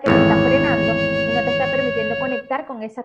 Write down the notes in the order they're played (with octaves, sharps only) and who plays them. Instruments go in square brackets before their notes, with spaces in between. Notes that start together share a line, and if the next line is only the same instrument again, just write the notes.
[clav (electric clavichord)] G#1 E2 A2 [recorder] C#5